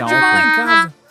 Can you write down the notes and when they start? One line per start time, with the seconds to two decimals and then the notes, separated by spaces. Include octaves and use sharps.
0.08 D#4
0.66 E4